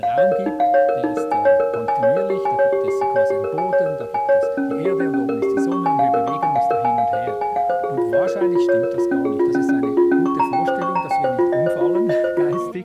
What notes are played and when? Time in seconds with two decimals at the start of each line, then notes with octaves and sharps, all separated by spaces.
0.03 F5
0.18 C#5
0.32 A#4
0.46 D#4
0.60 F5
0.74 C#5
0.89 A#4
1.03 D#4
1.17 A#4
1.31 G#5
1.45 C#5
1.60 A#4
1.74 A#4
1.88 G#5
2.03 C#5
2.16 A#4
2.30 G4
2.45 G#5
2.59 C#5
2.73 G4
2.88 G4
3.01 G#5
3.16 C#5
3.30 G4
3.44 A#4
3.58 G#5
3.73 C#5
3.86 A#4
4.00 A#4
4.14 G#5
4.29 C#5
4.43 A#4
4.57 C#4
4.71 A#4
4.85 G4
5.00 C#4
5.14 C#4
5.29 A#4
5.42 G4
5.57 C#4
5.72 C#6
5.86 G#5
5.99 F5
6.14 A#4
6.28 C#6
6.43 G#5
6.56 F5
6.71 A#4
6.85 G#5
6.98 F5
7.13 C5
7.27 G#4
7.41 G#5
7.56 F5
7.70 C5
7.84 G#4
7.97 F4
8.13 C#5
8.27 A#4
8.41 F4
8.55 F4
8.69 C#5
8.83 A#4
8.98 F4
9.11 C#4
9.25 G#4
9.39 F4
9.55 C#4
9.69 C#4
9.83 G#4
9.97 F4
10.11 C#4
10.26 C#6
10.39 A#5
10.53 G5
10.68 C5
10.82 C#6
10.95 A#5
11.11 G5
11.24 C5
11.39 F4
11.52 D#5
11.66 C5
11.81 F4
11.95 F4
12.09 D#5
12.24 C5
12.37 F4
12.53 C#6